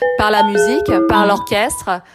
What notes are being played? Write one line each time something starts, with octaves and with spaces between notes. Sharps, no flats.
B4
A5
G#4
E4
B5